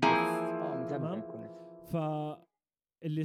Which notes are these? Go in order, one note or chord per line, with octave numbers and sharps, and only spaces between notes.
E3 F3 A#3 C4 E4 G#4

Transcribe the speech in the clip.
قس آه تمام. كنت. ف اللي